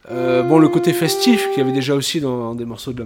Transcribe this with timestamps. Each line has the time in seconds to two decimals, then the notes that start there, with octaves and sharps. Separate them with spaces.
0.10 F4
1.05 G4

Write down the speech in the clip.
euh, bon, le côté festif qu'il y avait déjà aussi dans des morceaux de la